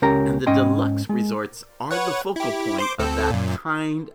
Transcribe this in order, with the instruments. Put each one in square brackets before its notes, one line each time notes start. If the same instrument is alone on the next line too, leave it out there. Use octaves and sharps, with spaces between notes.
[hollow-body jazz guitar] C#2 C#4 G4 A#4 A#5
G#2 C#4 D#5 G5 C6
G#3
[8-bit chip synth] B4 C#5 F#5
E4 G4
C5 C6 D6
D2 C4 A4
F#2 A#2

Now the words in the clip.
and the deluxe resorts are the focal point of that kind